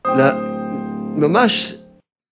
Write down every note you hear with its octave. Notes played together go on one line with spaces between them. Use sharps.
D1 C5 G5 D#6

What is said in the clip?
ממש